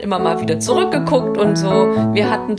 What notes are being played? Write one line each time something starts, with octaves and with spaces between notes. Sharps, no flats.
A3 F#4
A2
A3 F#4
E3
A3 C#4
E3
A3 C#4
A2
F#3 B3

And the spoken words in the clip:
immer mal wieder zurückgeguckt und so, wir hatten